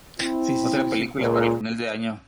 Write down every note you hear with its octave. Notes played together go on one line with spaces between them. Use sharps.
C4 E4
C#2 A#2